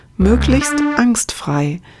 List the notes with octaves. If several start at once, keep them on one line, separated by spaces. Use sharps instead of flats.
C#2
D4